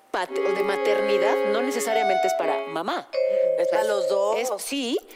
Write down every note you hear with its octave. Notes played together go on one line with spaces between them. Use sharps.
C#4 G4 G#4
C5
E5 F#5
C#4 G#4
C5 C#5 D#5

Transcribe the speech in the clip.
de maternidad no necesariamente es para mamá. Para los dos. Es- sí,